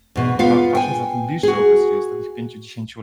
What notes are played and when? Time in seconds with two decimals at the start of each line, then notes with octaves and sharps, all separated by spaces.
0.16 E2 B2
0.39 B3 F4 F5
0.75 G5 G#5
1.43 F#4 G#4